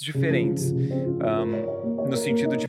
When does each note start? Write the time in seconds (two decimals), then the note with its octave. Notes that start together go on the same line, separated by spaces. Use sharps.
0.14 C#3
0.30 F3
0.45 F3
0.61 C#3
0.75 C#3
0.91 C4
1.06 F4
1.22 F4
1.37 A#4
1.53 C#5
1.68 C#5
1.83 A#3
1.98 C#5
2.14 A#4
2.29 A#3
2.45 D#4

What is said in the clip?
diferentes. Um, No sentido de,